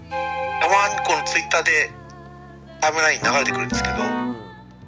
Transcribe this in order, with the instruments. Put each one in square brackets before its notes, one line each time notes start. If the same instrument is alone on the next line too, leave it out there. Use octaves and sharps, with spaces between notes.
[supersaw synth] C5 G5 [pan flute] G#5
[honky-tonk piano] B1 C6 [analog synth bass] B2
[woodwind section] G4 [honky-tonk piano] A6
[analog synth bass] C2 [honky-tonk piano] A#2 [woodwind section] B4 F5 F#5
[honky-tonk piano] A3 [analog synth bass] B3 [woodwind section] D#4 F#4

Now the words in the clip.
たまにこのツイッターでタイムラインに流れてくるんですけど、うん